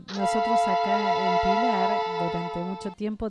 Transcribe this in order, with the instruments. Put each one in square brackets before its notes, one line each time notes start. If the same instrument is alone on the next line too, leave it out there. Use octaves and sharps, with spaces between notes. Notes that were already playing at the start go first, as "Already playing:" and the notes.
[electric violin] A4 [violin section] F5 B5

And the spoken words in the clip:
nosotros acá en Pilar durante mucho tiempo